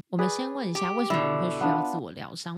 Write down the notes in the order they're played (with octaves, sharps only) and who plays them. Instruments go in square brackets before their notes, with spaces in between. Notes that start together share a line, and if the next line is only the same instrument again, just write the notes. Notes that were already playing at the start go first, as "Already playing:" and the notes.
[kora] G#4 B4 D5
[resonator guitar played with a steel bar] G4
[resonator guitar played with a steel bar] B2 D3 [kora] E4
[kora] B3 D4 F4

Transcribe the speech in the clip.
我们先问一下，为什么我们会需要自我疗伤？